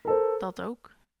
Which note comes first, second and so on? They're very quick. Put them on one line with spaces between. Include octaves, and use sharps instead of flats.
A#4 A4 C5